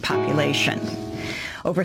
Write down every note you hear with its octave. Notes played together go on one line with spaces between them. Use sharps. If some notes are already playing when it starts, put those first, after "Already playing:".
A2 G#3 D#4 E4 F#4